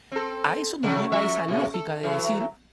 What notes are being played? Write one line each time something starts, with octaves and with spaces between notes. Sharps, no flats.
C4 A4
C3 F#3 A3
F3 E5
A#2 C#3
A4
E3 F#3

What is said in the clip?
A eso nos lleva esa lógica de decir,